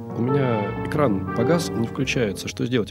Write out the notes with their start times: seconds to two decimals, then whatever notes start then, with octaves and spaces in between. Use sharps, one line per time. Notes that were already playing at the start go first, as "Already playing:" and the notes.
Already playing: A#2 A#3
0.10 F#3
0.27 D#4 A4
0.44 A#2
0.60 A#3
0.76 F#2
0.94 F#3
1.10 D3
1.27 A#3 G4
1.43 F#2
1.60 F#3
1.76 D#3
1.94 C4
2.09 A3
2.26 G4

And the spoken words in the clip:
у меня экран погас, не включается. Что сделать?